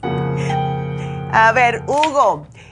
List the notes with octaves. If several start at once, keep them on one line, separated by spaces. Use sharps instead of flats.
F2 C#3 F3 A#3 F#5
G5